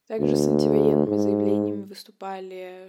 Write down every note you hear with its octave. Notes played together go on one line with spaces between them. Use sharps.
D2
G#2